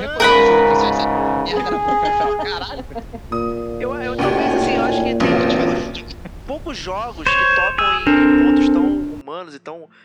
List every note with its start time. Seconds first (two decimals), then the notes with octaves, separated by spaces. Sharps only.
0.20 C#2 G#2 C#3 A#4 B4 B5
1.52 G#4
3.32 A#2 D#6
4.19 C#2 A2 D#3 F#4 G4 G#5
5.20 A1 G2 C3 F3 F#3
7.27 C5 C#5
7.78 G#4 E6
8.07 C4 D4 A4 A#4